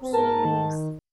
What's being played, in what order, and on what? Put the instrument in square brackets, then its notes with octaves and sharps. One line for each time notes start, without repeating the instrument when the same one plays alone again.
[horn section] G#2 A5 [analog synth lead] A#4
[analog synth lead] D#3